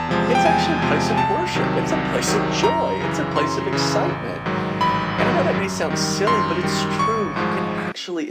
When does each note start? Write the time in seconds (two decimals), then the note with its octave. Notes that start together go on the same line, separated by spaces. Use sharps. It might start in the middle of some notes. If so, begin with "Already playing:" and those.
Already playing: E2 A5
0.09 C3 F3 G#3
0.35 G5
0.45 E2 G#5
0.82 C3 F3 G#3
1.18 C2 A5
1.55 C3 D#3 F#3
1.90 C2
2.27 C3 D#3 F#3
2.63 F#2 A#5
3.00 C#3 E3
3.36 F#2 C6
3.72 C#3 E3
4.09 A1
4.46 G#2 D#3 F#3
4.81 A1 B5
5.18 G#2 D#3 F#3
5.54 F#2
5.90 D#3 G3
6.27 F#2 C6
6.63 D#3 G3
6.99 G#1 C#6
7.36 G#2 F3 G#3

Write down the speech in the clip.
It's actually a place of worship. It's a place of joy. It's a place of excitement. And I know that may sound silly, but it's true. You can actually